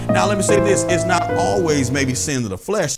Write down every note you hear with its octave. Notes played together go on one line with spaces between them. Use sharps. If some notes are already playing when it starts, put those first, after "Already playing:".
Already playing: A#1
A2 D#5
E3 C5
C5
A1 E5
F5
G1 B4
F#2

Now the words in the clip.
Now, let me say this it's not always maybe sin of the flesh.